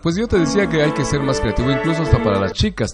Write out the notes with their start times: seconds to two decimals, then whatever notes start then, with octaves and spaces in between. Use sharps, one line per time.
0.29 E3 A#3 C#4
0.72 E3 A3 C#4 E4 A4
1.15 G3 D4 A4 D5
1.57 D4 A4 C#5 E5
2.00 A#3 E4 A4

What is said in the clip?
Pues yo te decía que hay que ser más creativo, incluso hasta para las chicas